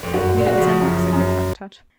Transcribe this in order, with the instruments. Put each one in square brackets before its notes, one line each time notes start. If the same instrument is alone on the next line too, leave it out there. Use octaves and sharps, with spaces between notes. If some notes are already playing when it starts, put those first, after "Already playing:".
[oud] F2
[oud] F#2 [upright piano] F#4
[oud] A#2
[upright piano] F#4
[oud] C#3 F3
[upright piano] F#2
F#2